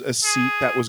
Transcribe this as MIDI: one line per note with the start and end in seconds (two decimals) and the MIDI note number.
0.25 0.79 68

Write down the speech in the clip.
a seat that was